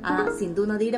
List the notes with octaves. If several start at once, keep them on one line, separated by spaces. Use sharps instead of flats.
D4
G#4
A#4